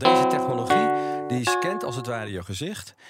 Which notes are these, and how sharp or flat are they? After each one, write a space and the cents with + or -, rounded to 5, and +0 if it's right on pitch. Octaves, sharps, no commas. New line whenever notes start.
F#3 -20 C4 -30 E4 +0
D3 +0 F#4 +0
F#4 -45 C#5 +35 G#5 +0